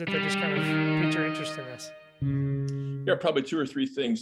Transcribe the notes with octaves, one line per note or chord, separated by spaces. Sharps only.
G3
D#3
D#5
C#3